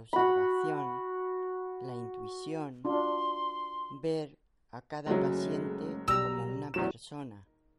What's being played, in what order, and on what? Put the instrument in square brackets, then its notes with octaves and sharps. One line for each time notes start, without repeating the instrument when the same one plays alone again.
[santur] F#4 B5
[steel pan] D4 F4 F#4 [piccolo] C6
[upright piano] F#1 F#3 [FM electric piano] G#3 A3 C#4
[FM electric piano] B1 G3 A#5 [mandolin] E6
[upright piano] E2 F#3 E7